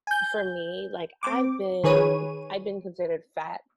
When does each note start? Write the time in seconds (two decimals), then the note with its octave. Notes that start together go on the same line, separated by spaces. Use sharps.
0.07 G#5 G6
1.23 C4 D6
1.84 D#3 G#4 B4 C#5 D#7